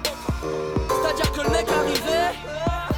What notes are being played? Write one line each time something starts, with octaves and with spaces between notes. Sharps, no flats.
D#2
C4 C#4 G4 A4 B4 C5
A3 A#3
F3 F#3 A#3 C#4 D4 G4
D2 E5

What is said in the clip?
C'est-à-dire que le mec arrivait,